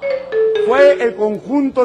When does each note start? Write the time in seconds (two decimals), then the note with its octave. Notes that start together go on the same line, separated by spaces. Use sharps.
0.02 C#5
0.10 C5
0.32 A4
0.55 G#4
0.78 F#4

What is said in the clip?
fue el conjunto